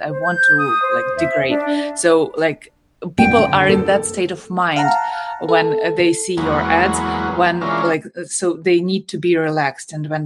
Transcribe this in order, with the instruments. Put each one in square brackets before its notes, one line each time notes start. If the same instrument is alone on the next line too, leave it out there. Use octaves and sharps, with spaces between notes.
[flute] C5
G6
D#6
C5
E5
D4
[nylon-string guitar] G5
D3
A4
[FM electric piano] F5 F#5 A5 A#5
A4
[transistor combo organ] E2 F#3 G#3 A#3 B3
E3 G#3 C#4 D4 F4 A#4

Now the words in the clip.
I want to like yeah. degrade. So like people are in that state of mind when they see your ads when like so they need to be relaxed and when